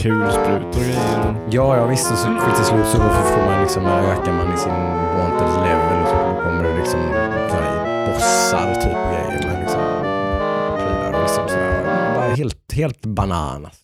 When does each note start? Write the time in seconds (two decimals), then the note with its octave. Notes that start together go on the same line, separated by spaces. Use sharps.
0.09 A#4
0.20 D3 G3 A#3
0.33 A4
0.57 F2
0.93 D3 F3 G#3
1.30 E2
1.66 C3 E3
2.02 F2 F4
2.39 C#3 F#3 A#3
2.75 A2 E4
2.99 F4
3.12 E3 A3
3.24 F#4
3.48 D#2 G4
3.65 F#4
3.84 C#3 F3 G#3 F4
4.03 F#4
4.21 F2 G4
4.45 G#4
4.57 D3 F#3 A#3
4.69 A4
4.94 E2
5.29 B2 G#3
5.66 E2
6.03 C#3 F#3 A#3
6.38 E2 A#4
6.63 B4
6.75 B2 F#3
6.87 C5
7.11 A2 C#5
7.30 C#5
7.36 D5
7.48 E3 G#3 D5
7.60 D#5
7.84 A#2 E5
8.21 F#3 A#3 F5
8.56 A#2 F#5
8.93 F#3 A3
9.29 D2 G5
9.54 F#5
9.65 D3 F3 A3
9.78 D#5
10.01 G2 D5
10.39 D#3 G#3
10.75 G2 D#5
11.12 E3 G#3 D5
11.48 F#2 C#5
11.83 D#3 G3 A#3 C#5
12.20 B2 C5